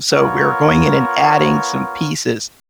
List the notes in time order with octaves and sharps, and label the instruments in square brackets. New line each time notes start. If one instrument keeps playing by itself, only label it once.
[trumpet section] B3 F4 A#4 C#5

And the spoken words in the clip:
So we were going in and adding some pieces.